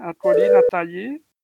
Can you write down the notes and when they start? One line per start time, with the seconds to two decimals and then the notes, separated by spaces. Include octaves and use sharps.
0.24 D5
0.34 A4
0.41 B4